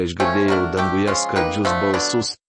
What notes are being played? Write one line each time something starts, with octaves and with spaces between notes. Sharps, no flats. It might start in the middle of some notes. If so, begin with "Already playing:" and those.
C3 F3 A3 C#4
A3 D4 F#4 A#4
A3 D4 G4
F3 G#3 C#4 F4
A#3 D#4 G4 B4
D3 F3 A3
D3 F#3 B3 D4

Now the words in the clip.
aš girdėjau danguje skardžius balsus,